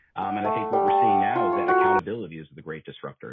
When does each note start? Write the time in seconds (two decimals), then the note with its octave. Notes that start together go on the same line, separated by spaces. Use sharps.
0.22 F#5
0.44 A3
0.73 G3
0.88 A5
1.09 F#5
1.35 F4
1.52 C#5
1.68 F#4
1.81 A#5